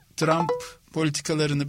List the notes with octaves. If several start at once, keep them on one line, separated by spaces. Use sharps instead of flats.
C#5
E5
A5
B4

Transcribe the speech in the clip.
Trump politikalarını